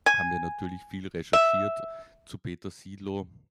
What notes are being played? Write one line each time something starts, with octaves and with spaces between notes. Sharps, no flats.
G#5
E5